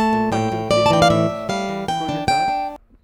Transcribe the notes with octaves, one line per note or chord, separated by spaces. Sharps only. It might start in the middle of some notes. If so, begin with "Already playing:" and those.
Already playing: A3 A5
A#2
A2 G5
A2
A2 D5
A5
E3 G5
F5
A2 E5
A2
G3 F5
E3
E3 G5
D4
D4 G5
D4